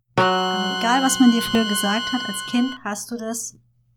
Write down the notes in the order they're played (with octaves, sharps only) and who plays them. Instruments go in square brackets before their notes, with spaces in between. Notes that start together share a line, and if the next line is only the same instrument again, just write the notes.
[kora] F#3 [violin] C6 F#6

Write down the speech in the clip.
Also egal, was man dir früher gesagt hat, als Kind hast du das